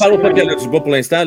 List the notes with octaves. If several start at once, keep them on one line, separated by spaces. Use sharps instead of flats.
G4
F#4
D4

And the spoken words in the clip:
parlera pas de Pierre-Luc Dubois pour l'instant.